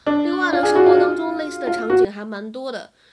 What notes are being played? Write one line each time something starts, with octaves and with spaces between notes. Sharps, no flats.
D4
F4
G#4
F#4
F4
F4
F4
F#4